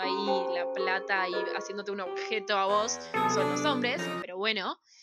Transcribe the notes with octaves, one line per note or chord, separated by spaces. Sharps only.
C#4 F#4 A4 A#5
G4 C5 G5 A5
G#4 A#4 C#6
F4 C#6
F4 G#4 A4 B4 D#5
G4
E2
C3 E3 F#3 B3 G#4 A4
D4
C#3 F3 D#4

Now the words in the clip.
ahí la plata y haciéndote un objeto a vos son los hombres, pero bueno,